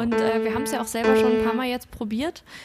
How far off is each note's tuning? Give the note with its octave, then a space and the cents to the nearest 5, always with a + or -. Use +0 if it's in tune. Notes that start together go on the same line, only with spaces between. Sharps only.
A3 +10
A3 +0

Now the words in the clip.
Und äh, wir haben es ja auch selber schon ein paar Mal jetzt probiert.